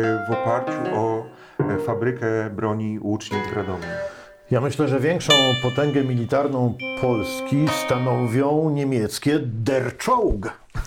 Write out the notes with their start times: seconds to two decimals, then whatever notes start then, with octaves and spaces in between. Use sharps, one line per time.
0.03 F5
0.32 C4
0.67 D#3
0.85 F#3
1.59 G1
1.74 A#4
3.31 F#4 G#4 B4
3.82 G3
5.30 D5
6.80 C4 D7 G7
7.67 C#3 D#4 C#6 A#6 C#7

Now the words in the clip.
w oparciu o fabrykę broni Łucznik w Radomiu. Ja myślę, że większą potęgę militarną Polski stanowią niemieckie Der Czołg,